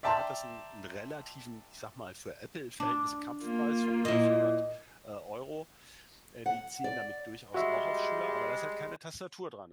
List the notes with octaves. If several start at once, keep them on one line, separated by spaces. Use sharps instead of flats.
D5 E5 G5 A5 A#5 C6
D4
A#3 F4
A#2 E4 D#5
F#5
D5
G3 G#3 F#4 E5